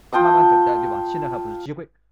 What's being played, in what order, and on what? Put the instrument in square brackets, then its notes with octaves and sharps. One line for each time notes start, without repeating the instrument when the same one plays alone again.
[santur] F4 G5 A5 D#6